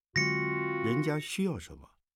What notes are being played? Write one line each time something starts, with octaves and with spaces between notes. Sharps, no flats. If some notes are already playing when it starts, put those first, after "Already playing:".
D3 F#3 G#3 C4 F4 F#4 A#6 C#7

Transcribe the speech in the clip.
人家需要什么